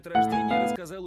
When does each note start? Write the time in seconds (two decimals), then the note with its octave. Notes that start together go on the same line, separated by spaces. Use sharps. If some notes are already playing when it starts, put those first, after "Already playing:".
0.15 A2 F#5
0.32 A2 G#5
0.50 B3 F5